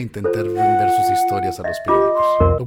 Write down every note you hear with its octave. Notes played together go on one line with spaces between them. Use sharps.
F4 A4 C5
F#5
D#5 E5
F4 G4 D#5 D6
C6
C2 F2 A#4